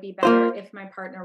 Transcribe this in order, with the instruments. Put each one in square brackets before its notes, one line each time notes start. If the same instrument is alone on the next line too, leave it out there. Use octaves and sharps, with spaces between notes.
[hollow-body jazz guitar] A#3 F4 C5